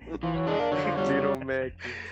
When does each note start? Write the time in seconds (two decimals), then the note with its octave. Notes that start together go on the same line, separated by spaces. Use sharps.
0.23 E3 F3
0.34 F#3
0.47 G#3 D4
0.60 A#3
0.72 D3 F#3
0.84 F3
0.95 F#3 G3